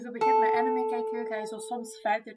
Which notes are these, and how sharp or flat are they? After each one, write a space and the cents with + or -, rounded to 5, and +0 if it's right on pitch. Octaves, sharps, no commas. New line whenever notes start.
A4 +0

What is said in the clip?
zo begint met anime kijken, ga je zo soms verder